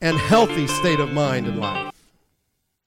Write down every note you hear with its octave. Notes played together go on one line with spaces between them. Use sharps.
D3 C5
D3 A4
D3 F4
D3 C5
D3 C5
D3
G2
D3
D3 C5
G4